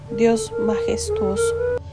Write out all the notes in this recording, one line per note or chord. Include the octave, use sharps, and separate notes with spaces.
A#4
A4
A#4
G#4
A4
A#4
B4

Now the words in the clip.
Dios majestuoso,